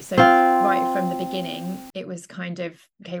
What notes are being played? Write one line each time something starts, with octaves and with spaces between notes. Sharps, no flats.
C4 F4